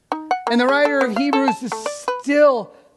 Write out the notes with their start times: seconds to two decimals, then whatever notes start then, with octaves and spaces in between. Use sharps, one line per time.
0.12 D#4
0.31 F#5
0.47 A#3
0.69 G#4
0.85 A4
1.01 B3
1.16 F5
1.33 A4
1.48 A5
1.72 A3
1.86 D5
2.08 B4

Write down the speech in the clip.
And the writer of Hebrews is still